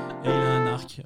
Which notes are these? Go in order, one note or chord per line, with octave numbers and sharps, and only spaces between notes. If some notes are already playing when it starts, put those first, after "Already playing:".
Already playing: C3 F3 A#3 D4 F4
F3 C4 E4 A4